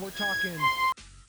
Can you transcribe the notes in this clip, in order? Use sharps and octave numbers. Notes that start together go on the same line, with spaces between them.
G#6
C6